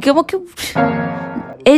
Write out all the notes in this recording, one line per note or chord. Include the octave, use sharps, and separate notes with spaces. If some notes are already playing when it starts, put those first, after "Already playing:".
G#1 F2 A#3 C#5 F5